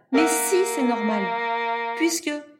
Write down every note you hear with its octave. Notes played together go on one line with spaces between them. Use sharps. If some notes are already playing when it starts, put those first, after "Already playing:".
A#3 A#4 E5 F#5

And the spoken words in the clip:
Mais si, c'est normal puisque